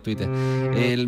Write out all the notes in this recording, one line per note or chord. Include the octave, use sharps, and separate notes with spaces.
C3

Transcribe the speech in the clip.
Twitter. El